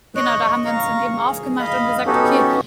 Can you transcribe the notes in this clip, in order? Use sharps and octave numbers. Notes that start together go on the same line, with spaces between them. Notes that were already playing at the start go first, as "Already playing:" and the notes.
C#5 D#5 C#6 F#6
D#5
F5 A#5 C#6
G#4
D#5 F5 B5
B3 C#4 D#4 F#4 G4 A4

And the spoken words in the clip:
Genau, da haben wir uns dann eben aufgemacht und gesagt, okay,